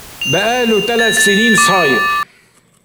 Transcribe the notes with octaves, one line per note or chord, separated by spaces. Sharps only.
F7
A6
A6
D6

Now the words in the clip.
بقاله ثلاث سنين صايم